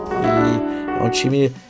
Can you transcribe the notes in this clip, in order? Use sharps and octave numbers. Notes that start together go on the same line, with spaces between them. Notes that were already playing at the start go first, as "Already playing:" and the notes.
Already playing: F#3 G#3
F#4
E4
D4
F#4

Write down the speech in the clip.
E é um time.